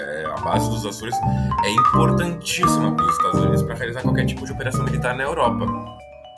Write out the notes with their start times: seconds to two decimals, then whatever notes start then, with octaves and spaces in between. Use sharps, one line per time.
0.26 D6
0.34 C6
0.43 A#5
0.53 C2 A#2 A3 D4 A5
1.12 G5
1.23 D2 C3 G3 A5
1.51 C6
1.58 A#5
1.78 D#6
1.85 D6
1.93 C2 C3 G3 D4 F4 C6
2.63 D#3 A#3 D#4 D6
2.98 D#6
3.09 D6
3.20 D#6
3.33 F2 C3 D#3 G3
4.04 D2 C3 G3 C4
4.73 C2 C3 D#3 A3 D#6
5.44 A#1 A2 G3 A#3 D4 D6
5.68 C6